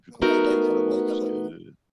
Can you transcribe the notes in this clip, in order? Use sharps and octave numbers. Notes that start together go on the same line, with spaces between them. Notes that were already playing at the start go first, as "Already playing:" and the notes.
A3 B3 D#4 F#4 A#4